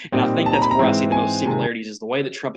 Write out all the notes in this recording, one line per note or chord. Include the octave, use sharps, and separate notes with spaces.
A#2 G3 C4 D#4
A5
A#5
B5
A#5
G#2 E3 G#3 C4 E4
G#5
C3 D#3 G#3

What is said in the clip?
And I think that's where I see the most similarities is the way that Trump